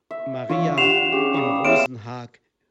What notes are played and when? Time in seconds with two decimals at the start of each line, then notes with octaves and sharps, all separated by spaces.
0.11 E5
0.49 E3 D4 F4 C#5 E5
0.78 D4 G4 F#5 C6 C7 E7 F7
1.12 C#4 G4 G#4 C#6
1.34 G3 A#5 D#6
1.65 B3 C#5 E5 C6 F6 D7 E7